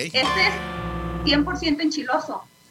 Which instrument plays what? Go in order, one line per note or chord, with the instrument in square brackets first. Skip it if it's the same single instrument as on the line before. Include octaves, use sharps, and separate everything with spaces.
[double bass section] D2 [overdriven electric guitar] F3 F#4 [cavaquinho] D5 C6 C#6
[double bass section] B1 A#2 E3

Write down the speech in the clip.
Este es 100% enchiloso,